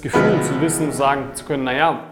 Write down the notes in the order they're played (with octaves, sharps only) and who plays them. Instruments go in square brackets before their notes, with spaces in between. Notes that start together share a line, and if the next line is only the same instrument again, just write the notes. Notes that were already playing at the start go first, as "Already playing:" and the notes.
[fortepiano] D2 B2 F3 G#3 B3 B4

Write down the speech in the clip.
Gefühl zu wissen, sagen zu können, naja,